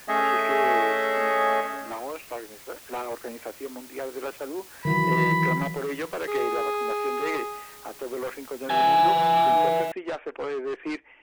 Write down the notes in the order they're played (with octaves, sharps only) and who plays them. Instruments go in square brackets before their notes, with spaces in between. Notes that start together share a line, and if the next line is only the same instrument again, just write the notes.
[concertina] A3 C#4 G#4 C#5 D#5 E5
[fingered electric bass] D#3 E3 F#3 [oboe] B5
[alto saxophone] G#4
[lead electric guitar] E5 G#5